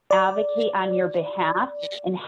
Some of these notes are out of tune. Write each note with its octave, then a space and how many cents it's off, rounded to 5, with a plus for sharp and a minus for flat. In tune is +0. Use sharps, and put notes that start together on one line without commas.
D5 -5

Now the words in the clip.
advocate on your behalf and